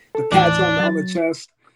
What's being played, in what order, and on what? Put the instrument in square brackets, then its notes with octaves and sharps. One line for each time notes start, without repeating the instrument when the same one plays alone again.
[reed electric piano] A4
[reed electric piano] D#2 A2 E3 [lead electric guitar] D4
[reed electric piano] F#3 A6